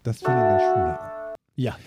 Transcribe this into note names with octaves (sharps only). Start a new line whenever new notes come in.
A3 D4 F#4 A4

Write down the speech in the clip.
das fing in der Schule an. Ja,